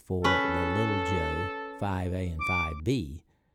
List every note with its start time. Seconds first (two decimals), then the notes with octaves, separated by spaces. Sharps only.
0.24 C#4 A4 B4
2.40 D6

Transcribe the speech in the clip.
for the Little Joe 5A and 5B,